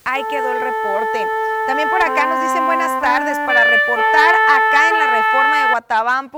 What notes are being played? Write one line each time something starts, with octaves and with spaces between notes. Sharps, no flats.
A4
C4
D4
D5
A4
A4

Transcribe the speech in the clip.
Ahí quedó el reporte. También por acá nos dicen buenas tardes para reportar acá en la reforma de Guatabampo.